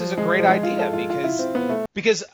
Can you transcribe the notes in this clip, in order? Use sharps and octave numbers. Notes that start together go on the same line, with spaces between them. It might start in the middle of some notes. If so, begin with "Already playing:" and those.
Already playing: F3
G#3
F3
G#3
F4
A4
F4
F4
E4
C4
B3
A3